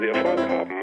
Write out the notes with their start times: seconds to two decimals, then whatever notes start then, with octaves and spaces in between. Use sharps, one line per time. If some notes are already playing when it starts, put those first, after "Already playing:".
Already playing: G#3
0.14 F2 C4 E4
0.25 D4 F4
0.37 F2 C4 E4
0.49 C4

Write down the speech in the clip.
sie Erfolg haben.